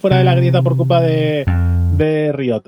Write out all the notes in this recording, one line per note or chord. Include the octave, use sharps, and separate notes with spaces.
C3
F2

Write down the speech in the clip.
fuera de la grieta por culpa de, de Riot?